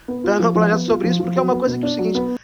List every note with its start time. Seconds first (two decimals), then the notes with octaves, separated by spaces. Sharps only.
0.08 B3
0.24 F4
0.39 F3
0.55 F3
0.72 B3
0.88 F4
1.04 F3
1.20 F3
1.36 F#3
1.51 B3
1.67 B2
1.83 D4
1.99 F#3
2.15 B3